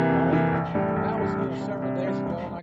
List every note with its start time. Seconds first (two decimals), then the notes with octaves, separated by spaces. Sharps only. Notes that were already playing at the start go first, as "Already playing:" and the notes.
Already playing: C3 E3 A#3
0.10 F2
0.31 C3 E3 A#3
0.53 A#1
0.74 A2 G3 D4 A4
0.96 A#1
1.18 A2 G3 D4 A4
1.39 C3
1.61 G3 D4
1.82 C3
2.04 G3 D4
2.25 E1